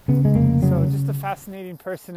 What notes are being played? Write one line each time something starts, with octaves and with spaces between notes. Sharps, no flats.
C#3 B3
G#3
F1 A#3
C#3 F#3